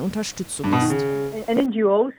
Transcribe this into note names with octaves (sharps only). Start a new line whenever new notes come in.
G2
B2
D#3
C#3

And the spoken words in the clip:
Unterstützung ist. NGOs